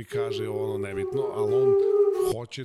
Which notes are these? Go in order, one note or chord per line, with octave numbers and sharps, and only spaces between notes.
G#4
G4
F#4
G4
G4
F#4
G#4
G4
A4
G#4
G4
F#4